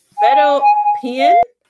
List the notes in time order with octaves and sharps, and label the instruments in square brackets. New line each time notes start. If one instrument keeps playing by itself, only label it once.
[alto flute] G#5
F5